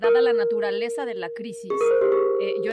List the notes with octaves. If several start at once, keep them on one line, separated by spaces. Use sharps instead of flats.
A#4
G#4
A#4
C5
G4
G#4